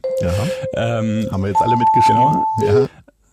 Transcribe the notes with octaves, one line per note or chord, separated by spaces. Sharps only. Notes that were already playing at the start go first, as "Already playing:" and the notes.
C5
A5
G#4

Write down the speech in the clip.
Ja, Ähm, haben wir jetzt alle mitgeschrieben. Ja.